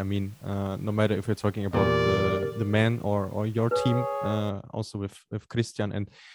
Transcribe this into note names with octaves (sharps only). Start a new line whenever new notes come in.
E2 A#2 G4 A#4 D5
G#4 B4 C#5